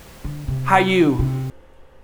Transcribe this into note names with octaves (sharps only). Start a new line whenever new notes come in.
D3
C3
C3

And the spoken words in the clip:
how you